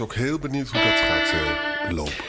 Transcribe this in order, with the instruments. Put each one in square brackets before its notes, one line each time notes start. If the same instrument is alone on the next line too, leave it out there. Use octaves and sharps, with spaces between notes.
[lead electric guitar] D4 [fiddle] E4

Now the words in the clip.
ook heel benieuwd hoe dat gaat eh, lopen.